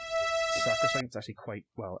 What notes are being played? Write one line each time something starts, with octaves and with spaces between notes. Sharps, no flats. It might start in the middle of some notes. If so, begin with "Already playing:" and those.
Already playing: E5
E5